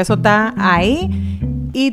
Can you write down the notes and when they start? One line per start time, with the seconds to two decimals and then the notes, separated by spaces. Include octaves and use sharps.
0.09 B2 E3
0.42 B3
0.57 G3
0.75 E1 A#1 G#3 C4
1.01 F2 G3
1.41 C#2 C#3 A#3 B3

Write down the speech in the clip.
eso está ahí y